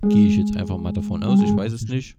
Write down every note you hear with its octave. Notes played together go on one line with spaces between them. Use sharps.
G#3
G3
G#3